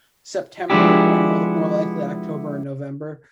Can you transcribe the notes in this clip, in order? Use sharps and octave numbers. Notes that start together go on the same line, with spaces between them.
F3 G#3 B3 D4 E4 G4